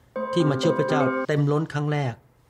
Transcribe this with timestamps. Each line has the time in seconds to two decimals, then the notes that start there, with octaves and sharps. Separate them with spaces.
0.16 A3 C5
0.40 C4 G4
0.63 A3 C5
0.88 C4 G4
1.00 C5